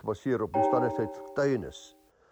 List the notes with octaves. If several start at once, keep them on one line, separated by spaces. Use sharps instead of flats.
D#4 G4 C#5 G5 A#5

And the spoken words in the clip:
gebaseer op omstandigheidsgetuienis.